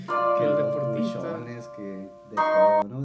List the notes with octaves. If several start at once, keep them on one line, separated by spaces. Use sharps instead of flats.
F4 D5
D#4 C6 C#6